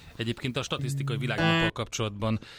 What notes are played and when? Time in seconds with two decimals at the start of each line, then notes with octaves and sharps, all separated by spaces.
0.79 C#3
1.38 G1 E3 D5 G5